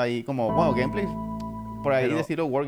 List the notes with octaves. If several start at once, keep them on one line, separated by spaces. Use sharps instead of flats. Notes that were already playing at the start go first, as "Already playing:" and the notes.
A1 A3 B5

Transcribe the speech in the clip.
ahí como... Bueno, gameplays, por ahí Pero- decirlo, work